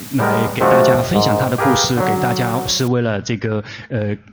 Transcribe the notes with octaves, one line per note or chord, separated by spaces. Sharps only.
G3 G#3 B3 A#4
C3 F3 G#3 A3 D4 F#4
G#1 G#2
G4 G#4 A#4 B4 F5
D3 F#3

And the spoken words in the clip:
来给大家分享他的故事，给大家是为了这个呃